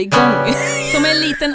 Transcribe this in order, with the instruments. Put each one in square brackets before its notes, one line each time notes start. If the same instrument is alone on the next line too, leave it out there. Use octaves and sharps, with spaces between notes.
[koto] C#3 G3 B3 C#4